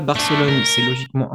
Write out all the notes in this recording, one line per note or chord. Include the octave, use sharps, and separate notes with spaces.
A3 D4
A#4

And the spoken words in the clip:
Barcelone s'est logiquement